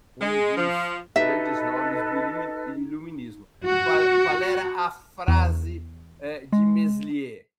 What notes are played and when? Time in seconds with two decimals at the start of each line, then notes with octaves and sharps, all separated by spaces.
0.21 G#3
0.57 F3
1.16 D#4 F#4 G4 A4 B4 D#5 E5
3.65 F#4
5.28 E2
6.52 G#3